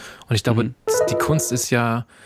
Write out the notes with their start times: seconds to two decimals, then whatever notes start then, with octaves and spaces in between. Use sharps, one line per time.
0.88 A4
0.94 B4
1.01 D#5
1.07 F4